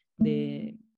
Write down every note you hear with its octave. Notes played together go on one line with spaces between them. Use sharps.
A3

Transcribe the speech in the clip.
de,